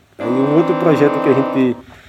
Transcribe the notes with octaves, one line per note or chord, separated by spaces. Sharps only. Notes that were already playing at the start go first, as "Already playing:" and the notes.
E3 C4 D4 D#4